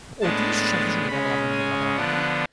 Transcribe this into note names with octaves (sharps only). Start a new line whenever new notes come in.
A2 G#3 B3 D4 A5
C#3 G#3 C#4 B5
G#5
D3 F3 B3 D4 F#5